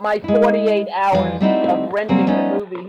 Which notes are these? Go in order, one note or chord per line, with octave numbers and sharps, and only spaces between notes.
G#3 E4
F2 E3 F3 G3 F#4 F5
G3 A3 C4 D#4 E4 F#4
C#3 F#3 G3 A#3 C4
G3 A3 B3 C#4 D#4 F4